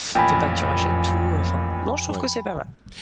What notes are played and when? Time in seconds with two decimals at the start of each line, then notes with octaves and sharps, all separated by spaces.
0.15 A1 F2 A#2 G5 G#5 B5